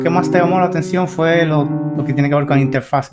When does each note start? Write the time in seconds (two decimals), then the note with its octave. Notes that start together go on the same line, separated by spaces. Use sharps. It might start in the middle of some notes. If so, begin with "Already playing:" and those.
Already playing: C3
0.13 D#3
0.33 F#3
0.53 F#3
1.31 D#3
1.50 D3
1.60 D#3
1.70 D3
2.48 C3